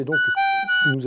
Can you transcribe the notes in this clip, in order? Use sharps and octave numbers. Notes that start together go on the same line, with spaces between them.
F#6
G5
F#6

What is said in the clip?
et donc nous